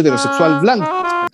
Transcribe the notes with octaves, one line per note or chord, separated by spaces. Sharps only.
C#4
D#4
F#4
F4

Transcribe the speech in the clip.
heterosexual blanco.